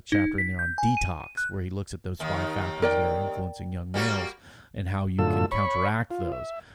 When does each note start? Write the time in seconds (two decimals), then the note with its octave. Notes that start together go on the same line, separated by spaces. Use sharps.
0.12 D#4
0.38 B6
0.59 G6
0.78 G#5
0.97 D#7
1.37 F#6
2.20 D#2 D#3
2.82 A#4 D5 G5
3.94 G3 A#3 F#4
5.19 F#2 A2 D3 F4 A4 E6
5.52 C#5 B5 C#6
6.11 F4
6.32 E5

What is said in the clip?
chapter in there on detox where he looks at those five factors that are influencing young males and how you can counteract those.